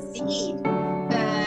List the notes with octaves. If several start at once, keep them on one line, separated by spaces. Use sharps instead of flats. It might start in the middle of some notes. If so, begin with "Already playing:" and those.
Already playing: C#3 G3 D4 C#5
C#3 G3 D4
D3 F#3 A3 D4 A4
D3 F#3 A3 D4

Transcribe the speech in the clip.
seed. The